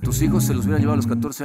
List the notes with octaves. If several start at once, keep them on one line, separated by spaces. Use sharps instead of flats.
A1 C3
B2 G#3 C#4
G2
A2 A#3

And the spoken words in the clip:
tus hijos se los hubieran llevado a los 14